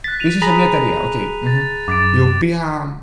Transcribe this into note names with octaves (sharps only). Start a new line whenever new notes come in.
F#6 A6 B6
D#7 F7
G#4 A#5 B5
A6
F#2 D6 A6 D7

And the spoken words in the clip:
Είσαι σε μια εταιρεία, οκ. Η οποία.